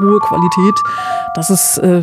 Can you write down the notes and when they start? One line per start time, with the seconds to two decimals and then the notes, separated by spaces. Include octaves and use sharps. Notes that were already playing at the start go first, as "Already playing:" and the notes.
Already playing: D6 F6
0.08 C#6
0.21 A5
0.34 B5
0.46 C#6
0.59 D6
0.71 D6
0.85 F6
0.98 F#5
1.10 F5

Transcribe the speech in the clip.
hohe Qualität, dass es äh,